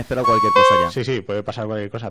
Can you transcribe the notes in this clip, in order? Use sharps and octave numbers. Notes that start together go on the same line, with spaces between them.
C#6
C5